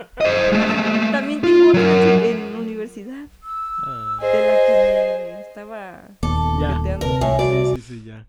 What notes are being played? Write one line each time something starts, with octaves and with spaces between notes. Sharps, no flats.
C5 D#5
G#3 A3
F4
F#3 A#4
E6
G#4 C5 D#5
D#1 D#2 B3 A4 D6
D2 C3 A#4 B4 A5
C2 A2 G#5
F#4 D5